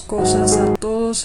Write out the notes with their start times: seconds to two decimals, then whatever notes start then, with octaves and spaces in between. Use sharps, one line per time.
0.18 G#1 G#2 F#3 F#4
0.51 G#4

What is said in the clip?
cosas, a todos